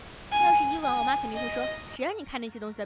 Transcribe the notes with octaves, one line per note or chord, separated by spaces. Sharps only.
G#5
G#5
D#5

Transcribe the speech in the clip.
要是以往，我妈肯定会说：“谁让你看那些东西的？